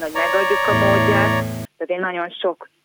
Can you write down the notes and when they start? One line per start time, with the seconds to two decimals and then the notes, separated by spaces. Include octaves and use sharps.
0.15 C#5 D5 A#5
0.68 E2 A2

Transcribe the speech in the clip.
hogy megadjuk a módját. Tehát én nagyon sok